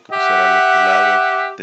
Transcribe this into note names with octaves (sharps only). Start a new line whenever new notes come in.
G4 E5 F#5